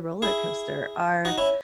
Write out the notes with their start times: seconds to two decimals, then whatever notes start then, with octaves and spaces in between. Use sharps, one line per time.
0.22 E4 G#4
1.25 D#4 F#4
1.38 C#4 E4